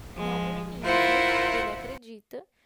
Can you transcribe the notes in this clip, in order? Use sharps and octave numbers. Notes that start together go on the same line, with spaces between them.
F3 G#3
E4 F4 A#4 C5 E5 F#5